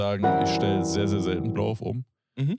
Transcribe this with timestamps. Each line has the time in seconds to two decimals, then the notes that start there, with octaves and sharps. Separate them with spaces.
0.23 F#2 E3 G3 C4 A#4 F#5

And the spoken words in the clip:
sagen, ich stelle sehr, sehr selten Blau auf um. Mhm.